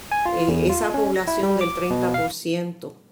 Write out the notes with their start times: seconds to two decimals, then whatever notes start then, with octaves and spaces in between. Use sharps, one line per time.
0.12 G#5
0.26 F4
0.48 E2
0.69 F4
0.94 C#4
1.16 A#6
1.27 E4
1.43 G3
1.61 D6
1.90 B2
2.14 F5